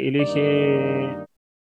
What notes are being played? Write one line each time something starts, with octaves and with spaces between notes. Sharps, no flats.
G2 D#3 A#3 D#4 D5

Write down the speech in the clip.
Y le dije,